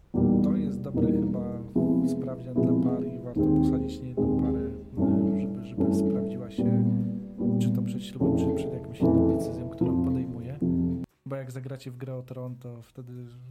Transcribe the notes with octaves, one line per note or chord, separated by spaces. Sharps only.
E2 B2 G3 A#3 D#4
E2 B2 G3 A#3 D#4
C3 F3 G#3 B3 E4
C3 F3 G#3 B3 E4
D#2 D#3 G#3 C4
D#2 D#3 G#3 C4
G2 E3 A3 C#4
G2 E3 A3 C#4
A#2 G3 B3
A#2 G3 B3
F2 C#3 E3 A3
F2 C#3 E3 A3
F2 C3 F3
F2 C3 F3